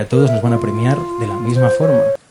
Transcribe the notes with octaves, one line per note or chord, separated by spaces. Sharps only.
A#4
E5
F4
C5
C#5